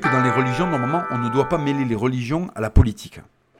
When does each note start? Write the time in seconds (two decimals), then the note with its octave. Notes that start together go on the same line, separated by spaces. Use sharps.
0.04 G4 A4 B4 D5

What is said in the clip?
que dans les religions, normalement, on ne doit pas mêler les religions à la politique.